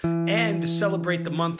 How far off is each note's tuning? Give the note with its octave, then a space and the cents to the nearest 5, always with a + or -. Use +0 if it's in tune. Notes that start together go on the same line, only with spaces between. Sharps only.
E3 +25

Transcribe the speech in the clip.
And to celebrate the month